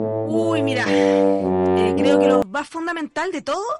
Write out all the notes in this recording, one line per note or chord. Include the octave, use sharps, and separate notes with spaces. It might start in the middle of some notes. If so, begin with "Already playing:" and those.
Already playing: A2
A2
G2
F#2
G2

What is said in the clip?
Uy, mira, eh, creo que lo más fundamental de todo